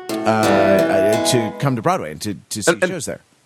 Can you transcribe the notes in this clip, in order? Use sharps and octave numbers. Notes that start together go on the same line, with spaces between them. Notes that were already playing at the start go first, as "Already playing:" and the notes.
Already playing: F#4
A2
E3 G3 B3
E3
G#3 B3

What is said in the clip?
uh, uh, to come to Broadway and to to see And- and- shows there.